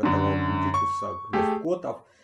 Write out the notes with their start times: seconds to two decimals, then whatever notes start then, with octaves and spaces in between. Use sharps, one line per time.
0.03 F#2 D3
0.74 C#6
1.33 A3 G4 G#4